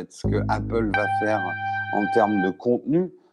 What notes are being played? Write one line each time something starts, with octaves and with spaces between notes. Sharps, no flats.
G#1 G#2
G5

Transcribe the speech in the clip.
être ce que Apple va faire en termes de contenu,